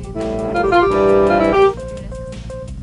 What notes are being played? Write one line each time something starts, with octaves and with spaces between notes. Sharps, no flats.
A2 G3 E4
F4
G4
F4
G4
G2 E3 G3
F4
E4
G4